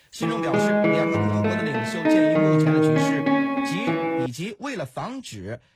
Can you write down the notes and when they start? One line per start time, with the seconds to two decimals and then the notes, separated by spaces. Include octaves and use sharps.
0.22 E3
0.54 G#3
0.84 E3
1.14 G#2
1.44 A3
1.74 A3
2.05 D#4
2.35 D#3
2.66 D#3
2.96 C#4
3.26 C#4
3.57 C#4
3.87 E3